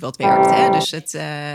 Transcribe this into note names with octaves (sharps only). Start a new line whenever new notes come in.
A1 C3 G3